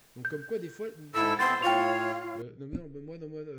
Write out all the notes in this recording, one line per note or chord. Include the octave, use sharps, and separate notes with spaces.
G6
G#2 E4 A4 E6
B3 C4 C6 A6
A2 F4 C#5 G5 F7